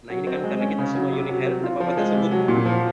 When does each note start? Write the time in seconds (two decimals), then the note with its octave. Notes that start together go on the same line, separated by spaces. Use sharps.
0.10 F#3
0.27 C4
0.44 G#3
0.61 C#4
0.78 C#3
0.95 F#3
1.12 C3
1.29 F#3
1.46 C4
1.63 F4
1.80 F3
1.97 G#3
2.14 C3
2.31 F#3
2.48 A#2
2.65 F3